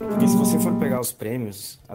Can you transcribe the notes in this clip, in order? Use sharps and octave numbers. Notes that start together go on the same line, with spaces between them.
A3
G#3
A#2 F#3 G3 A#3
G#3